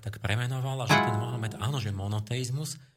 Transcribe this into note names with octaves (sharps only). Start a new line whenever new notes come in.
F#3 G#3 E4 F4 E5 F#5